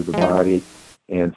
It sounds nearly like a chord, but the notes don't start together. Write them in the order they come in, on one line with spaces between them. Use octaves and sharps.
G#3 F3 D#4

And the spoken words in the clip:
of the body and